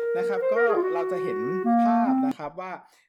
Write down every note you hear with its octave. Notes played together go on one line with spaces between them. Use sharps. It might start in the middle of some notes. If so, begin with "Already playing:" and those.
Already playing: A#4
A#4
C5
A#4
G#4
F4
F#4
A#3
C4